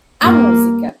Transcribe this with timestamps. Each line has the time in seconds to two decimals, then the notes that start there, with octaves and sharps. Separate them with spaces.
0.23 G2 A#3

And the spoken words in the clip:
A música.